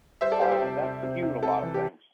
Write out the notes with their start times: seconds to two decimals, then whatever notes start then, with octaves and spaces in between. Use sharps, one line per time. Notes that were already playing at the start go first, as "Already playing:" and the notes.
0.21 G3 C5 E5
0.32 A4 D5
0.41 G3 G4 C5
0.52 G4 C5
0.62 C3
0.82 C3
1.03 C3
1.22 C3
1.43 C3 A4
1.63 E3
1.74 G4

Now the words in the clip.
uh, that skewed a lot of things.